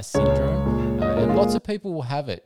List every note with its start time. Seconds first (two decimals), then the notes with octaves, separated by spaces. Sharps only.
0.14 C#2 C#3 G#3 C#5
0.66 A#2 G#3
1.02 D#5
1.09 C#5
1.17 A#2 G#3 A#4
1.29 F4
1.34 G#4